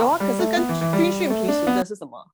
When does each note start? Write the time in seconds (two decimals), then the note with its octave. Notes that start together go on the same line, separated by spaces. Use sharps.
0.20 G3
0.39 A3
0.57 B3
0.69 E3
0.81 E3
0.93 G3
1.30 A3
1.48 D4
1.67 B3